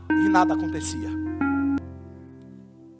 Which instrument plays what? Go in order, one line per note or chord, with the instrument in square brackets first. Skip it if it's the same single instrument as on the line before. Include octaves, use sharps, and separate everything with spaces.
[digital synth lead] D#4
C#4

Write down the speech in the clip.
e nada acontecia.